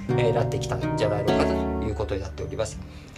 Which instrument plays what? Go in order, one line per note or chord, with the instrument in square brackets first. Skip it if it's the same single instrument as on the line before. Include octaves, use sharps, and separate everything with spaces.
[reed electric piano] B2 D3 F#4 [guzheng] G3 A#3
[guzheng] D#3 D#4
[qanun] F#3 A3 C#4